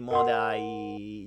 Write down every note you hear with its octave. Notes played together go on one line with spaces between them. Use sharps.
A#4 F#5 C6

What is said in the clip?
moda i,